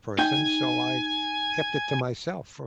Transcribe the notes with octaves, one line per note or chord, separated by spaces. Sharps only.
D#4 G5 G#5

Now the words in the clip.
person. So I kept it to myself for